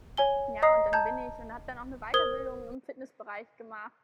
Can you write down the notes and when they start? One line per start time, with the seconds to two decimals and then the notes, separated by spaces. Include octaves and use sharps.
0.17 C#5 G#5 G7
0.62 D#5 A#5 D#6 C7
0.93 A5 A#5 G6 G#6
2.14 A#4 C5 D#6 G#6 G7